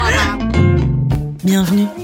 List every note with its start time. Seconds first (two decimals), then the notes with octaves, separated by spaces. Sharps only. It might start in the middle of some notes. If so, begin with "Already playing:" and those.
Already playing: D#2 D#3
0.57 C3 D#3 A3 C4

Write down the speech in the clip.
Bienvenue.